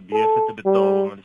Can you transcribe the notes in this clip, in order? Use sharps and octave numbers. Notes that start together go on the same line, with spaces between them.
A4
G3